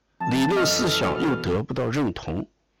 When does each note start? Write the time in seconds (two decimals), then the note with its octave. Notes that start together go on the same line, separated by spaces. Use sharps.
0.20 F2 A5
0.56 F#2 E3 A4 D#5 F6
0.99 E2 B2